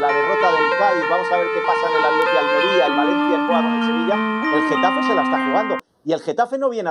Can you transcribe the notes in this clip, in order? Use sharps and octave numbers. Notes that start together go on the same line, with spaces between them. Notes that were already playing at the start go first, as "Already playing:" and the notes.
Already playing: A4
A5 C6 F6 A#6 D7
A#4 C6 F6 A#6
C5 C6 F6 A#6
A#4 D#6 A6 D7
A4 D#6 A6 D7
A#4 A5 C6 F6
A5 C6 F6
C5 D#6 A6 D#7 G7
D#6 A6 D#7 G7
D4 A5 D6 F6
A5 D6 F6
A#3 F6 A#6 D#7 G7
F6 A#6 D#7 G7
A3 C6 D#6 A#6 D7
D#4 C6 D#6 A#6 D7
C4 C6 D#6 A#6 D7 F7
C6 D#6 A#6 D7 F7
G6 C7 G7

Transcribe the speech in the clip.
la derrota del Cádiz, vamos a ver qué pasa en el Atleti Almería, el Valencia juega con el Sevilla, el Getafe se la está jugando y el Getafe no viene